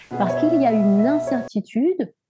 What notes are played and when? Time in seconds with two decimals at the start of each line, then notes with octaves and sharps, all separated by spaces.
0.11 B2 B3 G#4 F#5
0.20 E5
0.29 C#5
0.37 E5
0.70 E5
0.99 E5
1.23 E5
1.27 C#5